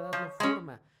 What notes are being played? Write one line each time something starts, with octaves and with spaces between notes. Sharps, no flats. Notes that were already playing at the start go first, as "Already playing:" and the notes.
Already playing: C#5
F3
G#3 C#4